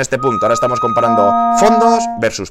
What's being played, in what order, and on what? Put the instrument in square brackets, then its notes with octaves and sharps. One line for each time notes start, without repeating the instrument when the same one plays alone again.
[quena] D#6
[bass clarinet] A#3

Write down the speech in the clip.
este punto. Ahora estamos comparando fondos versus